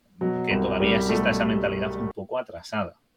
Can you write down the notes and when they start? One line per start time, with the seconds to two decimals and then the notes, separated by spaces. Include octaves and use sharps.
0.21 B2 F#3
0.51 C2
0.80 C2 G3
1.09 B2 A3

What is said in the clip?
que todavía exista esa mentalidad un poco atrasada.